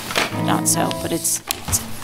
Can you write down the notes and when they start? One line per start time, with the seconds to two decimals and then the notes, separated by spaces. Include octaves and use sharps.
0.31 A2 E3 B3 D#4
0.73 C4 E4